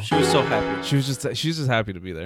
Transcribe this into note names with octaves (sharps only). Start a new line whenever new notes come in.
F#2 E3 G#4
F#4
G#4
B4